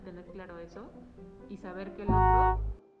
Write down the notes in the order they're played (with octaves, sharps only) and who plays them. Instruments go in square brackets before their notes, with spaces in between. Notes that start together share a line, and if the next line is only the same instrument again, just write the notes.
[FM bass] G#1 [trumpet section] F#4 A#5